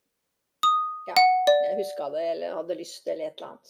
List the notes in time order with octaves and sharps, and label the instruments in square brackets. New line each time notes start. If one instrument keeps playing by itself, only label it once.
[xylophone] D#6
F#5
D5